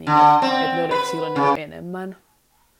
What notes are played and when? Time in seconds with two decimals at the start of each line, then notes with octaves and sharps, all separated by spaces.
0.07 D3
0.42 C4
0.91 B4
1.36 C#3